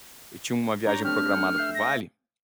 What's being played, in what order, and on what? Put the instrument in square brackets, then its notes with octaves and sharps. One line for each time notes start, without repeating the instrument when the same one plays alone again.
[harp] D4 C#5 G6 [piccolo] A#5
[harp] A3 C4 G4 [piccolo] F6
[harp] F#6 G6 C#7
E5 G6 C7
[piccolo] A#6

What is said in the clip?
Eu tinha uma viagem programada para o Vale